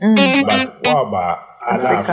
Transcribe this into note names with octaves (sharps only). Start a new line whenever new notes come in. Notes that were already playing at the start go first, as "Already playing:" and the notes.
C#4
C4
C#4
C4
B3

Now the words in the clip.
Mm. But what about other Africa.